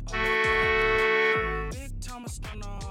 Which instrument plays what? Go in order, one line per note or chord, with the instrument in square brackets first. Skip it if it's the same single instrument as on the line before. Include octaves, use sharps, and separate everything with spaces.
[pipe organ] A3 F#4